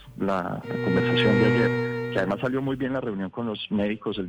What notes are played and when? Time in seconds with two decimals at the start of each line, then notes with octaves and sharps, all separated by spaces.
0.67 B2 A#4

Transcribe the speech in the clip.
la, conversación de ayer, que además salió muy bien la reunión con los médicos el